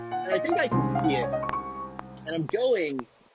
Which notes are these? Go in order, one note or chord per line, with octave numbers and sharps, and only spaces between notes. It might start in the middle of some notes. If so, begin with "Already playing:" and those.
Already playing: A#2
F#5
D#5
F5
C2 C3 D#3 G#3 C#4 C6
F5
F#5
G#5
C#5
D#5
C#6
C#6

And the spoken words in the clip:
And I think I can ski it. And I'm going,